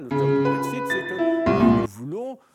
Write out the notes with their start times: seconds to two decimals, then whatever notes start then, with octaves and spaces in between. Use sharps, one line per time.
0.11 C#3
0.45 B4
0.90 A6
1.18 E4
1.46 C2
1.60 A#2